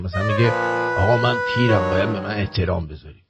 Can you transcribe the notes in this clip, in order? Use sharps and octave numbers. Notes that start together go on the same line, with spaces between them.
D#5
D5
C#5
C5
A#2 F3 B4
G2 D#3 F#3 C#5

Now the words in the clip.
مثلا میگه آقا من پیرم باید به من احترام بذاری.